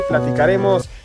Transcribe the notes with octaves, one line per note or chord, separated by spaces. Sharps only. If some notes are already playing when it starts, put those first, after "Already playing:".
Already playing: C#5
B2
B3
B2 B3